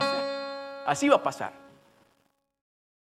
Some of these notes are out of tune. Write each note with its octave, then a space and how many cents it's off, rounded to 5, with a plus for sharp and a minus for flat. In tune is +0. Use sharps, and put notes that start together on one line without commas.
C#4 -5